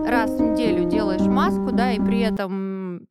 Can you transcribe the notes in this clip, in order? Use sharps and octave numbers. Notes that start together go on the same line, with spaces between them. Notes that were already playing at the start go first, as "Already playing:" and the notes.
Already playing: D#4
C4
D#4
F3
D#4
G3
G3
G3
G3